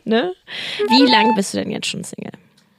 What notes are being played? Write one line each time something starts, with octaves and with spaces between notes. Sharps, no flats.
G#4
A5
B4
A5